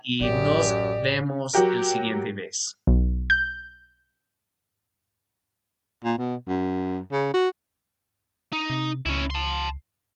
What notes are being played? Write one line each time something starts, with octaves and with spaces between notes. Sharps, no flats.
A1 F#2 G4 G#4 D5
F#3 F#4 G4 A#4
B1
G6
A#2
B2
F#2
C#3
F#4
D#4
C3
C#2 C#4 E4
A5 C6